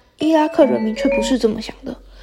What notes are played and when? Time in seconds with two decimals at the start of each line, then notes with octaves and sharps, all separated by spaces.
0.21 E5
0.40 E5
0.62 A3
0.75 B4
0.96 C#5
1.12 A#3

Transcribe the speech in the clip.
伊拉克人民却不是这么想的，